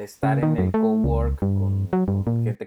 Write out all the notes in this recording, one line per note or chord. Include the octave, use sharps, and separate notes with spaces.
C#3
D#3
F#2
A3
C#2
G2
F#3
G2
A#2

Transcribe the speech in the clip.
estar en el cowork con, con gente